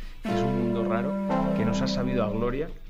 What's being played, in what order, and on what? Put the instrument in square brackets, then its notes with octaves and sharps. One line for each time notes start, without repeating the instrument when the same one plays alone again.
[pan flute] G3 [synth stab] A3 F4
[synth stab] E3 A3 C4